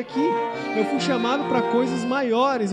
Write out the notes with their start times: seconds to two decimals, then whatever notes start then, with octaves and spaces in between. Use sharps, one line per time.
0.10 C3 A#4
0.32 A#3 D4
0.54 C3 G4
0.76 A#3 D4
0.97 F3 F4
1.19 A#3 G4
1.41 F3 A#4
1.64 A#3 G4
1.85 F3 C5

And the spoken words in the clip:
aqui. Eu fui chamado para coisas maiores.